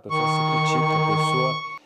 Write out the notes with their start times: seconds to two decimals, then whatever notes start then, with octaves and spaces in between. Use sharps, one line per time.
0.10 D#3 C#6